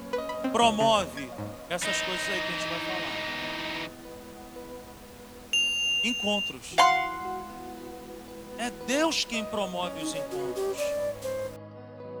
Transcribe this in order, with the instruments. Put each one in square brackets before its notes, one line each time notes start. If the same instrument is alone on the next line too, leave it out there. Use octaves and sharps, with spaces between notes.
[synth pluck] B4
B5
C4
C#2
C#3
E2
G#6
G#2
[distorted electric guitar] E3 D#4
[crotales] F7
[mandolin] F5 F#5 C6
[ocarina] D#4
C#5
F#4
G4
D5
C5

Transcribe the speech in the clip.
promove essas coisas aí que a gente vai falar. Encontros. É Deus quem promove os encontros.